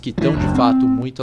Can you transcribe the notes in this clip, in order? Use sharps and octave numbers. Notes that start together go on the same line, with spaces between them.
E3 F#3
F#1 D2
C4